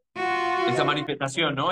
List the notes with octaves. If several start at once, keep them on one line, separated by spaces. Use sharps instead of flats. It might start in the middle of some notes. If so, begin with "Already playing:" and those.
F4 F#4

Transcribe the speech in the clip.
esa manifestación, ¿no?